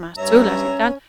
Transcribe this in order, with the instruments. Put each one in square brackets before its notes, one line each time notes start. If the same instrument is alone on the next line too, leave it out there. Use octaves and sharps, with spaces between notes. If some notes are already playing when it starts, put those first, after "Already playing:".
[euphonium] G2 [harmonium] C#4 [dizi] C#5 [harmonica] E5 A#5